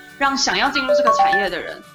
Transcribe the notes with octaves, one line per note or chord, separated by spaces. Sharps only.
F6
D5
C#6
G5
A6